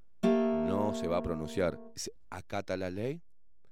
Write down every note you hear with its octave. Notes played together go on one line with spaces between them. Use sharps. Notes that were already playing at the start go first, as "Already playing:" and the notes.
A3 A#3 G4 A4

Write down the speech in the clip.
no se va a pronunciar. ¿Se acata la ley?